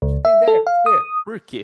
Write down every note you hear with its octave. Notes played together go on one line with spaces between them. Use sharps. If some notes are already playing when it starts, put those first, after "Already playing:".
C#2
E5
A4
F5
D#6